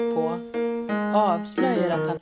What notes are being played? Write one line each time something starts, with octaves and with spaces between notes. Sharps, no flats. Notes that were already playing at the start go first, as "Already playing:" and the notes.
Already playing: A#3
A#3
G#3
F#3
F3
D#3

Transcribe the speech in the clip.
på avslöjar att han